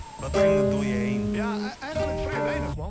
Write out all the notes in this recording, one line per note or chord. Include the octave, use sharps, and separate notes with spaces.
G#3 G4 D5
D#4 G4
C#3 D4